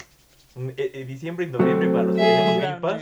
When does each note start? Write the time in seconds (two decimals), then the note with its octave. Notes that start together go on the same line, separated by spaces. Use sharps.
1.60 F#3 A3 C4
2.17 G#4 E5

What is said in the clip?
un, eh, eh, diciembre y noviembre para los que Un tenemos Game gran Pass.